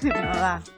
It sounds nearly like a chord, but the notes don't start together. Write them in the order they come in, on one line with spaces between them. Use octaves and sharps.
E5 A4 F4 F#5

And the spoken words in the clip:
no da.